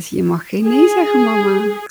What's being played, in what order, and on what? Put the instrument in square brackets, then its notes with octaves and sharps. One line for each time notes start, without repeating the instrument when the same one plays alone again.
[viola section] G#4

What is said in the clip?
ze, je mag geen nee zeggen, mama. Ik